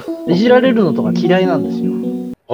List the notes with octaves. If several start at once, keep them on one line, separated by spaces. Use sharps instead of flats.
E4
B3
A3
F#3
A#3
F3
F#4
C#4
A#3
F#3
B3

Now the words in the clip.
いじられるのとか嫌いなんですよ。う。